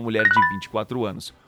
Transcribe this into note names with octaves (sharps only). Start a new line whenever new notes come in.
F#6
A#6
F#6
B5
A6